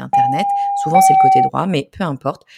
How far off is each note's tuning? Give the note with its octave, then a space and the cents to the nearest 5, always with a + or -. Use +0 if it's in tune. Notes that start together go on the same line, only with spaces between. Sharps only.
G5 +45
G5 -40